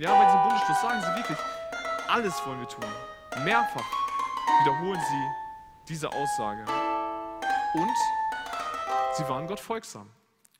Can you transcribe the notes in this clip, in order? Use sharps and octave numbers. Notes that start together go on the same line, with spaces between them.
D#4 G4 B4 D5 G#5
F#5
G5
F#5
F#5
E5
F5
E5
D#5
E5
F5
E5
F5
G#4 C#5
D#5
F5
E5
G#5
C6
C#6
C#6
C6
B5
D#4 F#4 A#5
G#5
A5
G#5
E4 A4 D5
G5
G#5
A5
A#5
A5
F#5
F5
E5
D#5
E5
G4 C5 D#5